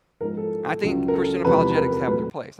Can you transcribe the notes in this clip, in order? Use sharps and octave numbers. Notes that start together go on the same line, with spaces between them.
G#2 F3 G#3 A#4
A4
C#2 C#3 F#3
A#4
A4
E2 C3 F3 G#3 C4 B4
B4
A#4
A#4
A#2 F#3 A3 C4 B4